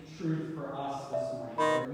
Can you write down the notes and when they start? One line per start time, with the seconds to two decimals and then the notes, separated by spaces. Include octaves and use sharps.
1.13 D5 E5
1.58 D#3 D#5 B5 C6